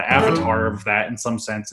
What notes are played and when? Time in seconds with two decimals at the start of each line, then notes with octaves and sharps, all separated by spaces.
0.11 F#2
0.19 A3
0.28 E3
0.36 F#2